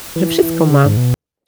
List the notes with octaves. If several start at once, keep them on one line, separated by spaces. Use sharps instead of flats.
E3
E3
C#3
G#2
B2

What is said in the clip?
że wszystko ma